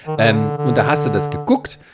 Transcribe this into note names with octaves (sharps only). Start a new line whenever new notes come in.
D#3
D3
C#3
D3
D3